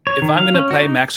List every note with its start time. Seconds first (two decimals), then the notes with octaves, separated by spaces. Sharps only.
0.07 C#5
0.22 D#3
0.37 F5
0.54 C#4
0.71 F#4
0.83 D#4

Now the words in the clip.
if I'm going to play Max